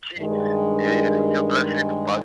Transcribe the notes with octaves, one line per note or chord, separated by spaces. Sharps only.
G2 D#3 G#3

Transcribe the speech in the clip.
qui est le mieux placé pour parler